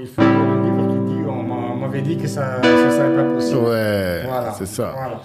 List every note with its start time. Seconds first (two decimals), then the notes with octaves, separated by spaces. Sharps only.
0.18 A2 G3 C4 E4 G4
2.63 B3 E4 B4 D5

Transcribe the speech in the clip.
il faut lire le livre qui dit, on m'a- on m'avait dit que ça, ça serait pas possible. Ouais, Voilà, c'est ça, voilà.